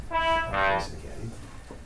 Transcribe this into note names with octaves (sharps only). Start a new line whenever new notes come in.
E4
G2